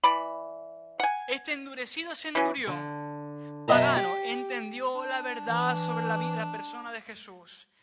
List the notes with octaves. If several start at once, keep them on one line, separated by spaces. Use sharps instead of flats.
E3 D5 B5
F#5 G#5
E3 F#3 C#4
D3
F#2 B2 A#3 D#5 E5 A#5
G4
D4
E3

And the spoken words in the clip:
este endurecido centurión pagano entendió la verdad sobre la, persona de Jesús.